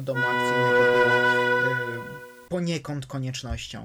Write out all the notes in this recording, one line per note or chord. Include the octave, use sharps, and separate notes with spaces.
B2 B4